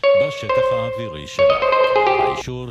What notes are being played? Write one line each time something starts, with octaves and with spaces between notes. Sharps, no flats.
C#5
C5
C#5
D#5
C5
C5
C5
G#4
G4